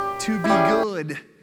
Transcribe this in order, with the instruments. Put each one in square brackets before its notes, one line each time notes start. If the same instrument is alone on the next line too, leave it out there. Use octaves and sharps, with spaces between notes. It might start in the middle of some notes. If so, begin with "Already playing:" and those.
Already playing: [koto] A#2 G3 C#4 [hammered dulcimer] G4
[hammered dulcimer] E4
[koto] G3 C#4 G#4 [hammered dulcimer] G4